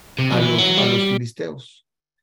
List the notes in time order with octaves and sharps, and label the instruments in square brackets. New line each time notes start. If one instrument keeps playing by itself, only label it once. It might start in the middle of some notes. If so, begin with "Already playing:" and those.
[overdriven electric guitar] C3
F#3
E3
F#3
G3